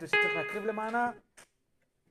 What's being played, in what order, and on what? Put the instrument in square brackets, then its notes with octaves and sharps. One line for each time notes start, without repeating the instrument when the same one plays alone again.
[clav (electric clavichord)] G#4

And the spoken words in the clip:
ושצריך להקריב למענה,